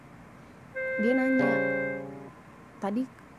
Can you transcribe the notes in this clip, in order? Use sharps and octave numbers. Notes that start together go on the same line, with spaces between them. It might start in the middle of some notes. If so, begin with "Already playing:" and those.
C5
C#3 G3 C#4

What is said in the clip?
dia nanya tadi